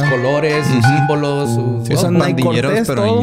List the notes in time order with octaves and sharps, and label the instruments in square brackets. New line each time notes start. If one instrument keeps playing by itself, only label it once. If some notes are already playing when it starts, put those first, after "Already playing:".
[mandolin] C#4 F4 A5
F4 G#4 F5
G5 G#5 F#6
[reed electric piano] A#2
E3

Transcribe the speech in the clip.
sus colores, sus símbolos, sus... Sí, son pandilleros, Cortés, pero todo.